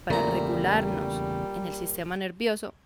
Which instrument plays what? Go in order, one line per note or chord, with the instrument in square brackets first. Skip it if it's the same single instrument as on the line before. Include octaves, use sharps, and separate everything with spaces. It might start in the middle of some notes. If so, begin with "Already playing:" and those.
[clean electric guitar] E2 C#3 A3 [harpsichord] A#2 A#5 [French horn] G3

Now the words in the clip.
para regularnos en el sistema nervioso